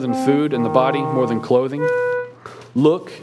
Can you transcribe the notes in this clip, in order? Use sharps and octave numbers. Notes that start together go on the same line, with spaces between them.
C4
D#3
B4